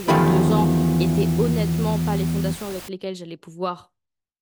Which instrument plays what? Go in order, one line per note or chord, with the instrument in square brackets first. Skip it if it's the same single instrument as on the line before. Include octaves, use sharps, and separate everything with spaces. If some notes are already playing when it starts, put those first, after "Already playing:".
[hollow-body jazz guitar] E2 D#3 F3 A3 G4 B5